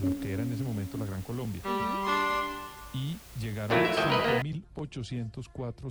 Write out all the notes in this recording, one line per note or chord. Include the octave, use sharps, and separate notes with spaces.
C#4
G3
D4 C6
F2 A#2 F#3 A3 A#3 E4
E5
G1 A2 D#5 E5 G5
A#4 B4 D#5
A#3 B3